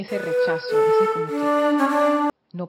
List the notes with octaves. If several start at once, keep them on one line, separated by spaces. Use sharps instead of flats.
B4
A4
D4
C#4
D4